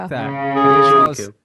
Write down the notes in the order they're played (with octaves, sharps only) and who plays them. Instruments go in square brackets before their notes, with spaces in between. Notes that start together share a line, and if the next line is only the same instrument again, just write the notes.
[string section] C#3
[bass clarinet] G#4